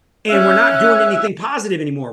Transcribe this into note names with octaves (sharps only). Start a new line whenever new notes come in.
C#4 E5 F#6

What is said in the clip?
and we're not doing anything positive anymore.